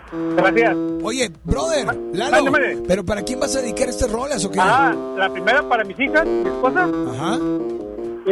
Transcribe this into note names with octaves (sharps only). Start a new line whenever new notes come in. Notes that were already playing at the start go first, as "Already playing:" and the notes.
E3
C#3
C3
C3
A#2
G#2
G2
G2
C3
E3
C3
G#2
A#2
C3
C#3
E3
E3
C3
E3
E3
A#2
G#2
A#2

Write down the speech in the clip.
Gracias. Oye, brother, Lalo, mande, mande. ¿pero para quién vas a dedicar estas rolas o qué? Ah, la primera para mis hijas, mi esposa, Ajá. Y